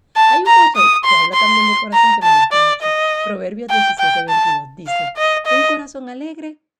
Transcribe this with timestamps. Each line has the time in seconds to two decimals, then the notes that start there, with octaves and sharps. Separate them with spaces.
0.16 A5
0.47 A#5
0.76 D#6
1.04 C6
1.34 C6
1.93 A#5
2.23 A5
2.52 D5
2.82 D#5
3.70 G5
3.99 G5
4.29 A5
4.87 F5
5.17 D#5
5.46 D#5